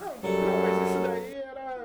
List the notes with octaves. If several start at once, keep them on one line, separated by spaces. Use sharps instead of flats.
F#2 F#3 G3 A4 F#5